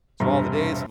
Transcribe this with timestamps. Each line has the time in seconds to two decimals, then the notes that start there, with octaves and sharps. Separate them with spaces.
0.20 E1 G2 C3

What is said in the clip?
So all the days of